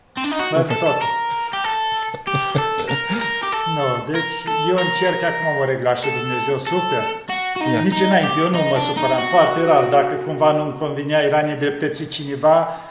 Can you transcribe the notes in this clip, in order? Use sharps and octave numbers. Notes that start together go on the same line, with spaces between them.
C4
D4
D#4
F#4
A4
A4
A#4
G4
A4
G4
A4
A#4
A#4
G4
A4
A#4
A4
A#4
A4
A4
F#4
F#4
D#4
D#4
G4
D#4
D4
D#4
F#4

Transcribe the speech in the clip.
Fac totul. nu, no, deci eu încerc acum mă regla și Dumnezeu super. Yeah. Nici înainte eu nu mă supăram, foarte rar, dacă cumva nu-mi convinea, era nedreptățit cineva,